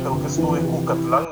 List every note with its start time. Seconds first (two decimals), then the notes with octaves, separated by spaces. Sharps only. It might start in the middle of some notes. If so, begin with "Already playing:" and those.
Already playing: C3 F3
0.12 G1
0.38 F2 E3
0.64 C3
0.91 E4